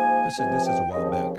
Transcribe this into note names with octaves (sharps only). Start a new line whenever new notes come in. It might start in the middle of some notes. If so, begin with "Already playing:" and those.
Already playing: G#2 F3 A#3 G#5
C#2 C3 F3 C4 G#5
G5
D#2 C#3 F3 C4 D#5
G5